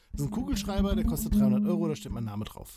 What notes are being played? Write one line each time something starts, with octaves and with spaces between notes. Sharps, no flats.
A3
G#3
F#3
G3
G#3
G3
A3
A#3
A3
G#3
G3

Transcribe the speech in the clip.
das ist ein Kugelschreiber, der kostet 300 Euro. Da steht mein Name drauf.